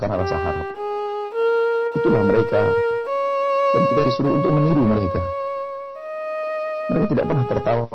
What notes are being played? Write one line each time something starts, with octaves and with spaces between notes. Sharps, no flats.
G4
G#4
A#4
A#4
A#4
C#5
C#5
C#5
D#5
G#4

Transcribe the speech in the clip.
karena rasa harap. Itulah mereka. Dan kita disuruh untuk meniru mereka. Mereka tidak pernah tertawa